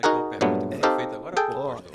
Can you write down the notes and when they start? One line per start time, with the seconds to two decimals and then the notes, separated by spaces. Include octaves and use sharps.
0.03 D#4 F#4 G#4 A#4 F#5
0.41 G2 A#2 F#3 A3 B3
0.83 C4 D#4 G4 A4 F5
1.37 G#4 A4 G5